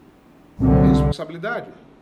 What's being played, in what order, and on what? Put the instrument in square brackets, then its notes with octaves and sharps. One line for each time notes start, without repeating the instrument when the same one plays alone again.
[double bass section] C2 D3 [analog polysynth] A#2 F#3 C4